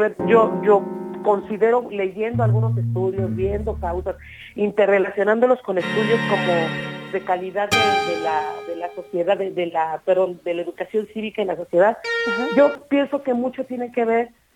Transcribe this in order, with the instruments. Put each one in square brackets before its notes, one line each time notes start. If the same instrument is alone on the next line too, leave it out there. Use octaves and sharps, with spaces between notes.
[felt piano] F3 F#3 G#3 C4
[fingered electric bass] A#2
A2
D1
[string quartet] D3 F#3 A3 A#4 C5 A#6
[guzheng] G#4 G5
[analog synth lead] A#4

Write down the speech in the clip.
ver, yo, yo considero leyendo algunos estudios, viendo causas, interrelacionándolos con estudios como de calidad de, la, de la sociedad, de, la, perdón, de la educación cívica en la sociedad, yo pienso que mucho tiene que ver